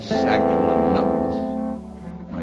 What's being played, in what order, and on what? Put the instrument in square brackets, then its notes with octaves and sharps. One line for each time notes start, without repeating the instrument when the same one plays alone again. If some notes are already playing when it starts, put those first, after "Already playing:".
[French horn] E2 [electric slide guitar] A3 C4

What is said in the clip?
sack full of knuckles. My